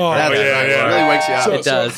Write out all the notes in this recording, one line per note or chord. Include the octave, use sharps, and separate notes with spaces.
D#5 F5 G5 A5 A#5 C#6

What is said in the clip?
Oh, for That's yeah, yeah. It really wakes you up. so, It does.